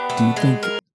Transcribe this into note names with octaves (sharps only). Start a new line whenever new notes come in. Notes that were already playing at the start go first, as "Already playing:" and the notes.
Already playing: B3 D4 G4
A3
G#3
A#4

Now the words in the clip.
Do you think